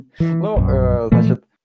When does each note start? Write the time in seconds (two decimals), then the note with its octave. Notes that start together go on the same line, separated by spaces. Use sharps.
0.20 E3
0.56 A#1 F#2
1.12 A#2 E3 F3 A3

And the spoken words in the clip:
ну, э, значит,